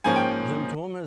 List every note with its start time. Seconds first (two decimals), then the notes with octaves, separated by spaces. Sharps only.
0.04 G#2 F3 A#3 C#4 G#5
0.16 G5